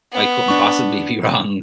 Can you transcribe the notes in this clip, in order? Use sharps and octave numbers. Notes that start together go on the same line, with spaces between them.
B3
D4 C#6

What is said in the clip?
I couldn't possibly be wrong.